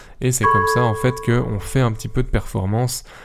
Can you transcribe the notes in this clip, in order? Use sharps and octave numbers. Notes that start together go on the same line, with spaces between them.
A4 B5 C#6 G#6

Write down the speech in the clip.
et c'est comme ça en fait qu'on fait un petit peu de performance